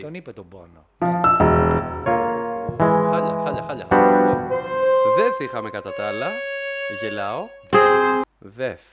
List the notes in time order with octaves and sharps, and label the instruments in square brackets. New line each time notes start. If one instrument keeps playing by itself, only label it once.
[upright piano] F3
E6
E1
[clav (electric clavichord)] A#3 F4 C#5
E3 G#3
F3 G3 B3 D4 F#4 G4
[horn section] C5
[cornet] C#5
[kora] C4 G#4 [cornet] C5